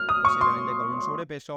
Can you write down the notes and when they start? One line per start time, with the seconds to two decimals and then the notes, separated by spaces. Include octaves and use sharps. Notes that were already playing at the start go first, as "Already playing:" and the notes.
Already playing: F6
0.09 D#6
0.25 C#6
0.41 C6